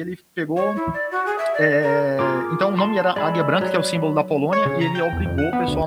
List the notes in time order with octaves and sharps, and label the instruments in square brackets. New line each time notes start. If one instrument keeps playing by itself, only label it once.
[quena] C#5
E4
D5
F#4
G#4
E5
D5
A#4
[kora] A#3 F4 G#4 [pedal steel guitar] D6
[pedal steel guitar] A5 C6
[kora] G#3 [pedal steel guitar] D5 B5 E6
[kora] F#3
[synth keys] C#5
C#3
A#5
G5
E2
F2
F#5
B3
D2